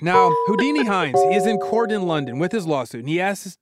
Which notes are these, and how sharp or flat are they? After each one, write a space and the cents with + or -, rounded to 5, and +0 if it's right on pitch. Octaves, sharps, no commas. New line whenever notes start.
A#4 +0 B5 +0
G4 +0 C#5 +5 F#5 -35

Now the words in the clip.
Now, Houdini Hinds, he is in court in London with his lawsuit, and he asks